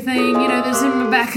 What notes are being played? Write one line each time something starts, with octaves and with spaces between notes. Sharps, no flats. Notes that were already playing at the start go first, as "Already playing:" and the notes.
E4 F4 G#4 A4 C#5 D#6
D#5 F5 G#5 C6 D#6
B3 E5 D#6 E6
G4 A#4 F5 C6 D6 F#6
G4
A4